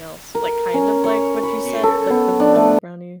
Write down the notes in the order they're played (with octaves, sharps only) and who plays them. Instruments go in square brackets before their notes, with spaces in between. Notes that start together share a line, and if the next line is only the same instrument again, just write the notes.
[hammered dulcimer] A#4
C#4
C#5
B5
A4
B3
D4
A3